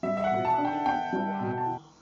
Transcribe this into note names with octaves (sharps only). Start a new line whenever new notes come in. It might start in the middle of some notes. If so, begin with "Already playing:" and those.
G3 E5
E5
F#5
B2
A5
D4
G5
B3 G5
G3
B2
A5